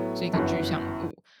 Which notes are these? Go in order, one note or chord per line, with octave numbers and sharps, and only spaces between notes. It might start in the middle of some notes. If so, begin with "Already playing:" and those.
Already playing: A2 F#3 B3 E4 A4
G1 F#2 E3 B3 F#4